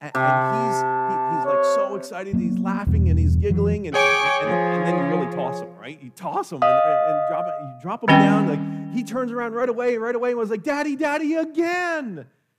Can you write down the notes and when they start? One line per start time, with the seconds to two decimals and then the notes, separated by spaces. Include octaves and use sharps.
0.15 C3 A5
1.45 C#5
2.33 F#3 A#3 B3
2.87 E1 E2 G2 B2
3.49 F2 E3 F#3
3.94 G#4 C#5 G5 G#5 C#6 D6
4.45 F3
6.62 D#5 F5 D#6
8.08 D#3 G3 C4 C#4 G5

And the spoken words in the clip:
and he's, he, he's like so excited, he's laughing and he's giggling, and, and, and then you really toss him, right? You toss him and, and drop, you drop him down. Like he turns around right away, right away, and was like, Daddy, Daddy, again.